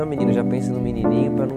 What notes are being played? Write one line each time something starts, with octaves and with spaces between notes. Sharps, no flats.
B2 G3 B3 D4
B2 A3 D4 F4